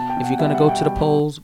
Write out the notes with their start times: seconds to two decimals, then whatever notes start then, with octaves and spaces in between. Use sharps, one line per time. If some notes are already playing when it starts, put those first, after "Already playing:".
Already playing: B2 A5
0.10 G5
0.17 B2
0.24 F#5
0.39 G3 E5
0.54 F#5
0.61 B2
0.68 G5
0.84 G3